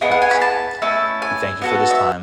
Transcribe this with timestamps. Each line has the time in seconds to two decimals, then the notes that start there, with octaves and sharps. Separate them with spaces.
0.01 B3 E4 G#4 D#5
0.11 F#5
0.22 G#5
0.31 B5
0.42 A5
0.82 A3 C#4 E4 A4
1.22 G#5
1.62 B3 F#4 A4
1.91 E5